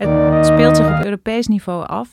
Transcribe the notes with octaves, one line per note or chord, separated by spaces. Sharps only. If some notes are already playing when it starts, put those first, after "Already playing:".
D#2 D#3 D5
D#5
D#5
D#5
F5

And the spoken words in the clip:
Speelt zich op Europees niveau af.